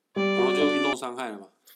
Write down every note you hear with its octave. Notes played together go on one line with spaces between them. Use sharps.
G3 D5
F#4
D4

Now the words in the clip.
然后就运动伤害了嘛？